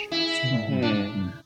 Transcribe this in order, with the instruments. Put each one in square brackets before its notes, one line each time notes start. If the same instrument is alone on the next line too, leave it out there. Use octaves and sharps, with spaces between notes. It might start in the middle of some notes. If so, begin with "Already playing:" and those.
Already playing: [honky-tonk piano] G#4
[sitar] E4
D4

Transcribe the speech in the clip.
そのうん。